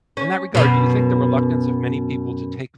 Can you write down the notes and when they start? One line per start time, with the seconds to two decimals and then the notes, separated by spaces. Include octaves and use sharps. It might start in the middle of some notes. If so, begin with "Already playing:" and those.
0.17 C#4
0.55 F#2 B2